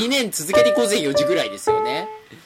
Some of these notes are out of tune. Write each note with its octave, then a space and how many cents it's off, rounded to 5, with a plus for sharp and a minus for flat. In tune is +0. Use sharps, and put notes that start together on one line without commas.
D5 +30
D5 -5
A4 -30